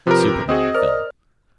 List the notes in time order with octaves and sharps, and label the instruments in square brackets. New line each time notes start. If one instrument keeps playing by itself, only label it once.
[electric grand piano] C3 G4 A#4 [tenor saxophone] F3 [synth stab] B4
[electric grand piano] C4 F#4 G#4 [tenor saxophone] D#5
[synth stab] A#4 C5 D5 [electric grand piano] F6